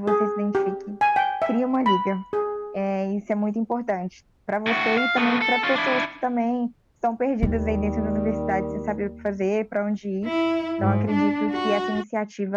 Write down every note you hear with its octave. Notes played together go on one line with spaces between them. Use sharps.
G#4
G4
G#5
G5
E5
B5
G#4
A2 F#4
F5
A3 B3
A4
C#4 F4
D4 E4
D#2 D#3 G3 A#3
E4
G#2
D4
F#4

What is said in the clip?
você se identifique, crie uma liga. É, isso é muito importante para você e também para pessoas que também estão perdidas aí dentro da universidade sem saber o que fazer, para onde ir. Então, acredito que essa iniciativa